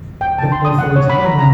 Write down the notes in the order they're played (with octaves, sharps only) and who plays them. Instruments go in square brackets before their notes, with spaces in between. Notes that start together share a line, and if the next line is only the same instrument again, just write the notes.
[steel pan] G5
A5
C6
D#6
F#5
C#5
B5
A#5
A#5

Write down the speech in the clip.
dan morphological yang